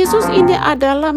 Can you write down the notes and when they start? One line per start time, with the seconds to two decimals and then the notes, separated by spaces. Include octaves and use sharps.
0.04 E2
0.21 F3
0.37 C3